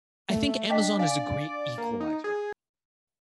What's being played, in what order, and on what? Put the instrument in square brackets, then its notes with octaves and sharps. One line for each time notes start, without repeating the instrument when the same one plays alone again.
[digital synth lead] A3
[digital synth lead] D4 [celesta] D#5 G5 B6
[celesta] D4 F5 G#5 [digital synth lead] D5
[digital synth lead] A#3
D#4
G#4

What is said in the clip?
I think Amazon is a great equalizer.